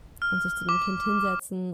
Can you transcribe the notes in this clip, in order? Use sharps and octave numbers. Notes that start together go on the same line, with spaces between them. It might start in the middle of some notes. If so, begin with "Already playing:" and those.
F6
D6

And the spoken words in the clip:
und sich zu dem Kind hinsetzen